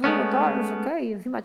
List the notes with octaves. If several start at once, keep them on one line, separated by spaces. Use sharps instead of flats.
G#3 A3 B3 C#4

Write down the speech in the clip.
dúo, tal, non sei que, e encima